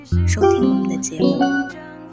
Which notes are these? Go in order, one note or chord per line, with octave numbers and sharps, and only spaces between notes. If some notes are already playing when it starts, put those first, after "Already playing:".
F2
F4 G4 G5 D6
G3 C4
F#3 B3 C#4
C#4 F#5 F#6